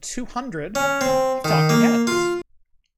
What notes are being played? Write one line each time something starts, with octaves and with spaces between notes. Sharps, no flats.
C#4
C4
D#3
A#3
F4